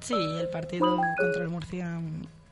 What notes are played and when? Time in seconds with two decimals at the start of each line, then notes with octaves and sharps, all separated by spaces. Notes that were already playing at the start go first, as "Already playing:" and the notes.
0.13 D5 E6
0.40 C5
0.80 D#4 C5 B5 D#6 F#7
0.98 G5 G#6
1.17 G#4 C#5 F#6 D#7